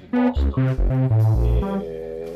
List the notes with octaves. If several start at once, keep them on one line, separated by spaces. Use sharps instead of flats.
B3
C#2
C3
F#1
C3
A2
A#1
G3